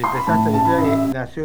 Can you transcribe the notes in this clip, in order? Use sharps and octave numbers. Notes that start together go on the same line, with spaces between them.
C6
B5
A2 A5
A1 A5
B5
A1
E5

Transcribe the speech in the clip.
empezaste la historia que nació